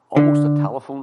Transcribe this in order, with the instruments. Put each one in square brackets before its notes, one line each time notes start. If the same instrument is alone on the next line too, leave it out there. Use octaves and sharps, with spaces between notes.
[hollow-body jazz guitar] D3